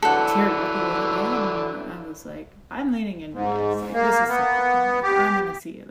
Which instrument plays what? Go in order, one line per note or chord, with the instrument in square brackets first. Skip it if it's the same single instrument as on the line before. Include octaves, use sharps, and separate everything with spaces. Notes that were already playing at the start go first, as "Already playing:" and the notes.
[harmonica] D3 E3 F#3 [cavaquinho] A4 F#5
[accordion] G#2
A#3
B3
G4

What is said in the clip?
teared up a little bit. And I was like, I'm leaning into this. Like, this is something. Like, I'm to see it.